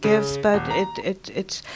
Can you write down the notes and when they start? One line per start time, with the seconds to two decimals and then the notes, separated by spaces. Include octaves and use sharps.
0.04 C#3
0.54 D#1
0.71 A#5